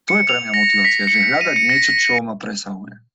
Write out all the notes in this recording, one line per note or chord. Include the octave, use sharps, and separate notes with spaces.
C#7
F7
A#6
B6
C#7
D#7
C#7
A#6